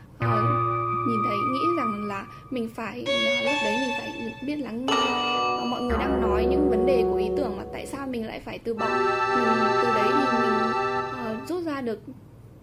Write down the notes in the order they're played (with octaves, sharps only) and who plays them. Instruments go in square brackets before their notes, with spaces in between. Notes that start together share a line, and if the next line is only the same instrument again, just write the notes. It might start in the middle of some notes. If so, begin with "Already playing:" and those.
[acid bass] A#2 [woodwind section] D6 D#6
[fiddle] C#5
A5
[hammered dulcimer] B3 D4 [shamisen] A4 A#4 [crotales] D6 F#7
[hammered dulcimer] B2
[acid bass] C#2 [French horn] F#3
[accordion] B2 G4 A5 E6